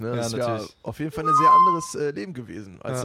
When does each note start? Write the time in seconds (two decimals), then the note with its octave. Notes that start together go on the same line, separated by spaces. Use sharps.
1.13 A4
1.25 D#6
1.36 C6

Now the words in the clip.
Ne? Ja, wäre natürlich. auf jeden Fall ein sehr anderes äh, Leben gewesen als Ja.